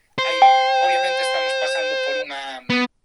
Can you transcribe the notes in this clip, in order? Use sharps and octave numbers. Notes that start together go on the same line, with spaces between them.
C5
G5
B3